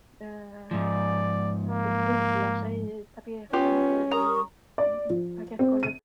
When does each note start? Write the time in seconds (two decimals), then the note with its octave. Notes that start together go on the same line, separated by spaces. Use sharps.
0.71 G#2 F3 D5
1.69 A#3
3.53 B3 C#4 F4 G4
4.11 A#4 A#5 C#6 D#6
4.78 D5
5.10 F3
5.59 C4
5.83 D#7